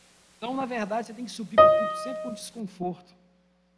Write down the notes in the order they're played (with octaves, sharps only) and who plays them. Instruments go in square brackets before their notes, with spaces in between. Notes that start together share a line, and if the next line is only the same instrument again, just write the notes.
[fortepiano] D#5